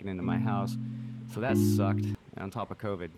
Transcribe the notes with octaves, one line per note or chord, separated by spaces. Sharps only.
B2 A3 C4
G#2 G#3 D4 F4